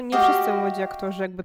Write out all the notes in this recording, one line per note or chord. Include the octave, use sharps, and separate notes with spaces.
F#4 G4 D#5 F5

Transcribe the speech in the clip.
nie wszyscy młodzi aktorzy jakby